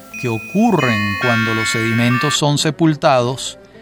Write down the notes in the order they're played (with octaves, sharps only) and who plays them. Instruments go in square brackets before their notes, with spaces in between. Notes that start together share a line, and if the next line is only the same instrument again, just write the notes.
[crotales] D#7
C#6 A6 A#6 C7 D#7 F#7
C#6 F6 G6 A6 C#7 E7
A6 C#7
D6 A6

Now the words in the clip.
que ocurren cuando los sedimentos son sepultados